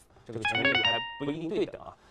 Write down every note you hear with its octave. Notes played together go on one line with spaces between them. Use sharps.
G#5
F#5
C#5
F#5
A#5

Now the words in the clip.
这个权力还不一定对等啊。